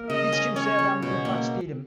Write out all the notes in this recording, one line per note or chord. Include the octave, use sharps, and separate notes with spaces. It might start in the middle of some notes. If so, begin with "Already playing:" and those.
Already playing: A#3 A#4
C#3 D#5
C#4
C#4 C#5
C#3
B2 C#5
A#3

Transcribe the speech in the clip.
hiç kimseye ben muhtaç değilim.